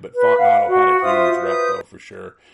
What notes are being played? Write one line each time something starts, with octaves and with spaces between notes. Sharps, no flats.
B4
F5 F#5
F#4
F4 C5 E5 D#6
B4 D#6 G6